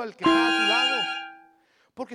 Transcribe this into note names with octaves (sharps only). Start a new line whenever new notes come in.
E4 G5 G#5 C6 F6